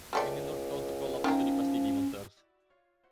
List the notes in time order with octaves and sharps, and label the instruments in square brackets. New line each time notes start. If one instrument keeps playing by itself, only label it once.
[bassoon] C#2 [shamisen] G3 A3 D5
[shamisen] D#3 A#3 [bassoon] F3 [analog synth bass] C#4